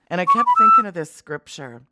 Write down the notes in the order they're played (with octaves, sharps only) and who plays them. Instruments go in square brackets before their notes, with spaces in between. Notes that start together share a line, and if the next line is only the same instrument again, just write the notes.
[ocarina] C#6
D6
B5
E6